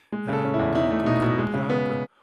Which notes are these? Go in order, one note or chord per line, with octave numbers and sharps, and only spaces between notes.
G#3
C#3 A4
C#4
E4
E2
D#4 E4
A3
B2 D#4
B2
G#3
C#3
B3